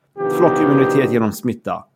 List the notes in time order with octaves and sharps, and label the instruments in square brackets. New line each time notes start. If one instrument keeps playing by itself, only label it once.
[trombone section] B2 D3 D#3 F3 G4